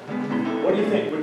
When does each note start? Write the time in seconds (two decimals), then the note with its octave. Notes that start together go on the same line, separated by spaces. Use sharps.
0.07 D3 G3 G#3 B3
0.30 A#2 B3 C#4 E4 A#5 C6
0.44 C4 D#4 E4 G4 A4
0.76 A#2 F3 A3 D4 G#4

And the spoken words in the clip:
What do you think?